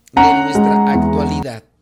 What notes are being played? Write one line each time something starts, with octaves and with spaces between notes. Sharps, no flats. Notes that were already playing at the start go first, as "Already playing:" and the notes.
C#4 F#5 A#5
G#3
E2